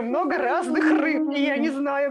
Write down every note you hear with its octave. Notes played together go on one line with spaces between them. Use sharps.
F4
F#4
F4
D#4
D#4
C#4
D#4
C#4
C#4
A#3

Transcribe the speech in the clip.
много разных рыб, и я не знаю,